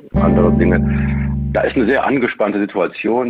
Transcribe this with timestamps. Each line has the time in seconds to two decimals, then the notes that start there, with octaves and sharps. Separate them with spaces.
0.14 C#2 G3 A3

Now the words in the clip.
andere Dinge. Da ist eine sehr angespannte Situation.